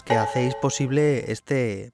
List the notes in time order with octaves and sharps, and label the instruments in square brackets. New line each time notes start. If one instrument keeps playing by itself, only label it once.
[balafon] A4 C#5 G#5 A5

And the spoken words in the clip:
que hacéis posible este